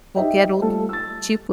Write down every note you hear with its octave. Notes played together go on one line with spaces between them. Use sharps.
D#4 G4 C5 D#5 E5 G5
G3 A3 F4 A4
E6 A6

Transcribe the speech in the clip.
qualquer outro tipo